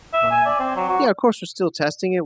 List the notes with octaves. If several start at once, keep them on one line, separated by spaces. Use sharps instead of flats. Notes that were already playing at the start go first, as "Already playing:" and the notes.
E5
G#5
D5
C4
F#3
F#4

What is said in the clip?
Um, yeah, of course, we're still testing it.